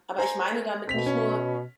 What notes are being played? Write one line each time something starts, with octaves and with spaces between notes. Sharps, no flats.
C5 G#5 A#5
B2 C4 B6 F7
C#4